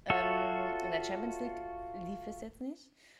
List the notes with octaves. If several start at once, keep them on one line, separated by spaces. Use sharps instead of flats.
F4 F#4 A4 C#5 E5